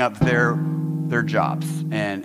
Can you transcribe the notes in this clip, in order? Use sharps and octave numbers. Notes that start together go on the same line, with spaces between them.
D#3 F3 C4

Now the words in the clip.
up their, their jobs and,